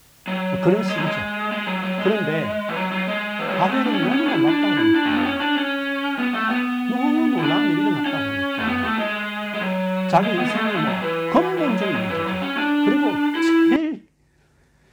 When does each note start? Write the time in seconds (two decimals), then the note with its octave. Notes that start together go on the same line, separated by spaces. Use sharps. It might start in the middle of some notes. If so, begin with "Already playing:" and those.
0.27 F#3
0.89 G#3
0.98 F#3
1.05 G#3
1.52 G#3
1.67 F#3
1.83 F#3
1.98 G#3
2.69 E3
2.76 F#3
2.92 F#3
3.07 G#3
3.39 E3
3.49 F#3
3.59 G#3
3.70 A3
3.86 D4
3.94 C#4
4.03 B3
4.11 C#4
4.27 D4
4.32 E4
4.48 D4
4.63 D4
4.78 E4
4.95 D4
5.05 A3
5.15 B3
5.26 C#4
5.41 D4
5.57 C#4
6.19 B3
6.34 A3
6.50 B3
7.39 E4
7.44 D4
8.06 C#4
8.59 A3
8.68 B3
8.84 A3
8.99 G#3
9.54 G#3
9.61 F#3
10.24 G#3
10.39 B3
10.49 G#3
10.55 A3
10.65 G#3
10.76 A3
10.86 F#3
11.02 E3
11.58 E3
11.68 F#3
11.80 G#3
11.94 F#3
12.10 E3
12.27 F#3
12.42 C#4
12.57 D4
13.35 E4